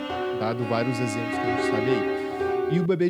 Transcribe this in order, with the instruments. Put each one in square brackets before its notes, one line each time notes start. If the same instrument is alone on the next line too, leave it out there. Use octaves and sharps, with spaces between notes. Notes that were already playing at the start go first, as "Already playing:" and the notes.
Already playing: [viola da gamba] C4 D4
[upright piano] F#4
[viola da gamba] C#4 D#4
[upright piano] F#4
F#4
G4
G4
G4
F#4
G4
F#4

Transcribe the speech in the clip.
Dado vários exemplos que a gente sabe aí. E o Bebê